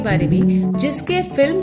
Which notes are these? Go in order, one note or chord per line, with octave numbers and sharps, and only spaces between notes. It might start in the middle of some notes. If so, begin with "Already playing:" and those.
D#3
D3
F#3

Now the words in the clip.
बारे में, जिसके फ़िल्म